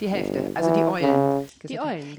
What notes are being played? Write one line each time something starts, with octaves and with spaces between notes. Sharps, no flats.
G1
E3
C#3